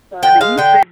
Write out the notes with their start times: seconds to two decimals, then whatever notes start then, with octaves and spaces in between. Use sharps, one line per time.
0.23 D3 G5
0.41 G#3 F5
0.58 D3 G5